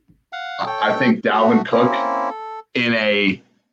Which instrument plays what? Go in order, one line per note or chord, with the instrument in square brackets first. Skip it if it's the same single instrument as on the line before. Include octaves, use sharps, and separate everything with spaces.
[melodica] F5 F#5
A4 C#5 G5
A3 F#4
A#3 C4 C#4 E4
A4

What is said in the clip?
I think Dalvin Cook in a